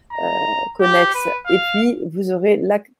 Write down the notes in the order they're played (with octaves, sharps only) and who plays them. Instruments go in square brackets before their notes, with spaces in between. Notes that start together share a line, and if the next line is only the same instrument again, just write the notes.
[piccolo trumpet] A#5
G4
B4
F5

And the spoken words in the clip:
euh, connexes. Et puis, vous aurez la